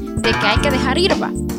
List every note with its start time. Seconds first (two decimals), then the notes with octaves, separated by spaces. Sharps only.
0.24 A#2
0.33 B2
0.42 F#2
0.51 B2